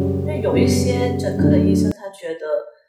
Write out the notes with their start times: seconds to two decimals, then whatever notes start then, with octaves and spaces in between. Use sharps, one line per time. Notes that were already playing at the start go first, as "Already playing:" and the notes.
Already playing: F#2 C#3 G3 F#4
0.50 F#2 C#3 G3 B3
1.38 F#2 D3 F#3 A3 D4